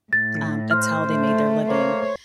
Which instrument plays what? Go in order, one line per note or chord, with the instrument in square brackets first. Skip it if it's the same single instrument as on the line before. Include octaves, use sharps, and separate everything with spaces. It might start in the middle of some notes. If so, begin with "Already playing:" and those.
[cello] A2 [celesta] A6
[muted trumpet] C5 [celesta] F6
[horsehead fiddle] A3
[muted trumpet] A#3 [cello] C5 C#5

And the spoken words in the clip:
Mm. Um, that's how they made their living